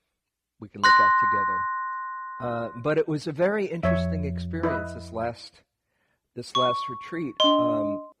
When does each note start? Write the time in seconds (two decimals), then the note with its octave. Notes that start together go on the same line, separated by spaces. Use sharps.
0.84 C6 F#6 A#6
3.83 F2 C#5 E5
4.63 E4 B4 D#5
6.55 C#6
7.40 D4 D#5 C6